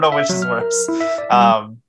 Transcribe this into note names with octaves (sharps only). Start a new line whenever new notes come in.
E5
F#3
F6
A#4
E4
E5
D5
G3